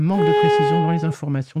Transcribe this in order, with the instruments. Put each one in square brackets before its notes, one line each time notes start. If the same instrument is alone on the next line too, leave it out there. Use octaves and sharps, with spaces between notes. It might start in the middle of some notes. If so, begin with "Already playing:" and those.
[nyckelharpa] G#4